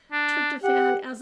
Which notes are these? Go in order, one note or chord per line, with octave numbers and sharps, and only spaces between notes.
D4
G4 F#5